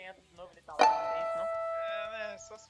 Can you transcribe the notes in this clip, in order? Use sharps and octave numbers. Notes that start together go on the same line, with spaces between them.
D#5 E5 G5 A5